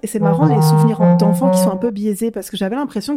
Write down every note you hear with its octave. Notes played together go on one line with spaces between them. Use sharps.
E3
D#3
D3
D#3
F3
F3
F#3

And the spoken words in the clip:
Et c'est marrant les souvenirs d'enfants qui sont un peu biaisés parce que j'avais l'impression